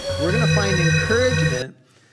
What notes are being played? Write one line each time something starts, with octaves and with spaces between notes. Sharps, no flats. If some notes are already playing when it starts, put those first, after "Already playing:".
Already playing: C#5
F#2
D#3 B4
F#2
D#3
F#2
F#2 B4
D#3